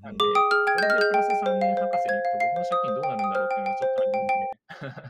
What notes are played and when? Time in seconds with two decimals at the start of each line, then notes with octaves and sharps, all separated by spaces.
0.20 G#4 D6
0.35 G5 D#6
0.51 G#4 F6
0.67 G5 G#6
0.78 D#5 G6
0.90 F6
0.98 G#4 G6
1.14 G5
1.30 G5
1.46 C5
1.61 F5
1.77 C5
1.93 F5
2.08 C5 G#6
2.25 F5
2.40 F5 C7
2.56 C5
2.72 C5 D#6
2.88 C5
3.03 G5
3.19 G5 D#6
3.35 C5 F6
3.51 G5
3.66 G5
3.82 C5
3.98 C5
4.14 G5
4.29 G5